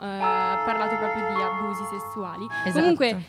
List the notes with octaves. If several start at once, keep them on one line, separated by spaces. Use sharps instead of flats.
A4 F5 G#5 A#5 E6
C#6
G#5